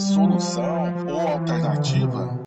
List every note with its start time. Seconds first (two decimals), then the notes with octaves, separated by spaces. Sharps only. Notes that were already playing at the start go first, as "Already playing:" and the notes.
Already playing: G3
0.26 F3
0.95 F3
1.30 E3
1.64 D3
1.87 C3
2.09 B2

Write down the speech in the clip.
solução ou alternativa?